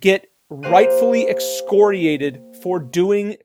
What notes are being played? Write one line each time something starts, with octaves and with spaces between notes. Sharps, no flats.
A#3 G4 C5 F5 F#6 D#7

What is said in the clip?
get rightfully excoriated for doing